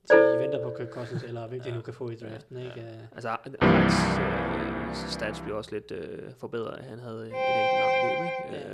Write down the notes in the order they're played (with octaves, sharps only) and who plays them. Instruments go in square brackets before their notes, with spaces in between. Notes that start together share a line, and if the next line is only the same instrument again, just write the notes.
[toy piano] E4 A4 C5 D5
[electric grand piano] C2 G2 E3 F3 G3 A#3
[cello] C5 G5